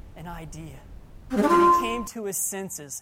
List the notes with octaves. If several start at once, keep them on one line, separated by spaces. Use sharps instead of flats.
C4
G#3
D4
F4